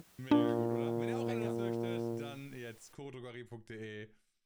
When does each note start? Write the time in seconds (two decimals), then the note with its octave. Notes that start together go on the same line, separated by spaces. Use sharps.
0.31 A#2 D4